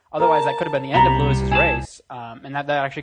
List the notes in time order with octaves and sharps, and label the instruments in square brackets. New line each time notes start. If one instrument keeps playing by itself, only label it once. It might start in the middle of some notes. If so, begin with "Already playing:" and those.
[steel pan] A#4 [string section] A5
[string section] C2 G3 [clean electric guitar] C3 B3 [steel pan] A#5 B5
[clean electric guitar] E4 G#4 A5 [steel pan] G#5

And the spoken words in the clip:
Otherwise, that could have been the end of Lewis's race, um, and that, that actually